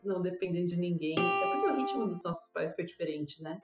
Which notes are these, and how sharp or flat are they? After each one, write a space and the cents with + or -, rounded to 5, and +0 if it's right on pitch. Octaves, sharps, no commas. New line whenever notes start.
G4 +10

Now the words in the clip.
não dependendo de ninguém. É porque o ritmo dos nossos pais foi diferente, né?